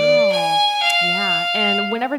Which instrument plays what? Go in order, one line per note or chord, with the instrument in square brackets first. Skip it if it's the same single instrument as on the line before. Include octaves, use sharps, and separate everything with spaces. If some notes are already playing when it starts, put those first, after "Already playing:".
Already playing: [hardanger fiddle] D5
G#5
F5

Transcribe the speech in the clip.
girl. Yeah. And whenever